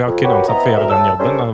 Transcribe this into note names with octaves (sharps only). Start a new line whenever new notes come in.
F2
F#4 G4 A#4 B4 C#5
B3 C4 E4 D#5 A#5
D2 A#4 E5
A2 A5 E6
G3 A3 C#4 D4 A#4 C5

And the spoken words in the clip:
vi var kun ansatt for å gjøre den jobben. å